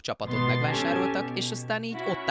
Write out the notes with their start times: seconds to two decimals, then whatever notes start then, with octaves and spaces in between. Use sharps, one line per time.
0.24 G#1 B2 B3 C6 A6
0.67 C#4 G4 A4 G#5 A5
1.12 B2
1.92 C#4 E4 F#4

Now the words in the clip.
csapatot megvásároltak, és aztán így ott